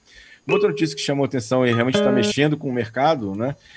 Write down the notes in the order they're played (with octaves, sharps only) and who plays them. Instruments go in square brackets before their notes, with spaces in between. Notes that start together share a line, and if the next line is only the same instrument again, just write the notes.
[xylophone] G4 G#4 F#7
D#6
[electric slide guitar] G#3 [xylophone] D5 G7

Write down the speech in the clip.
Uma outra notícia que chamou atenção e realmente está mexendo com o mercado, né,